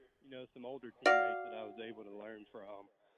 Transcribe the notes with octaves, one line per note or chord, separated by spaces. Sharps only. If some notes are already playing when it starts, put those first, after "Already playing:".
F#4 D5 F5